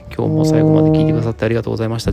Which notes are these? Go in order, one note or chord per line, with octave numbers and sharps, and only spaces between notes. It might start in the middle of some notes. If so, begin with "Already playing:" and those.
D#3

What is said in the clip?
今日も最後まで聞いてくださってありがとうございました。